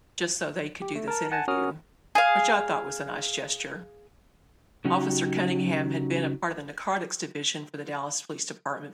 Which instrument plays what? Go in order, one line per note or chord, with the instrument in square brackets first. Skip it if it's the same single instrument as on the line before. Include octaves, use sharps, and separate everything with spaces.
[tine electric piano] G4
A3
A#4 A5
F#5 G#5 A5
C#4 F#4 A#4 D#6 F6
[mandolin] G#4 F5
[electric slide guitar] C#3 F#3 C#4 D#4 F#4 G4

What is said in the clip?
just so they could do this interview, which I thought was a nice gesture. Officer Cunningham had been a part of the narcotics division for the Dallas Police Department